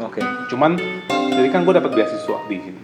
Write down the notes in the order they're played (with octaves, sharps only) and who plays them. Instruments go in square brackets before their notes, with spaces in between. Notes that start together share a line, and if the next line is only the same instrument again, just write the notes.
[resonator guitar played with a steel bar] B3
[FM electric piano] F#3 [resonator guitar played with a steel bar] A4
[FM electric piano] C4 D4 G4 [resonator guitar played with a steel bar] C5 F5
[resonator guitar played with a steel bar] F5
D#5
[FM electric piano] A#5